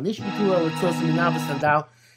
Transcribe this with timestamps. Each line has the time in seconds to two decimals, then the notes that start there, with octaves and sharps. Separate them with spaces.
0.17 D#3 B3 G#5 A#5 E6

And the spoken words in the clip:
Nish Betula Ritzosim Minavas Dal.